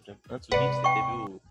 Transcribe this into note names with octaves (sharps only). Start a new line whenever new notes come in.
G#2 C3 B4 D5 F#5
G5 C#6